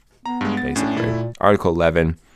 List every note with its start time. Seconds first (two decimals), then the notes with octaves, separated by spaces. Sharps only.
0.26 B3 A#5
0.41 G2 G#3
0.57 A6
0.76 A2 C#4 D4
0.97 A#2 A3 E4